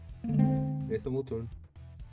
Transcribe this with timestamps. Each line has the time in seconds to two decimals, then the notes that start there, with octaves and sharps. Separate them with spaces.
0.24 A#3
0.29 D3
0.34 G#3
0.39 C4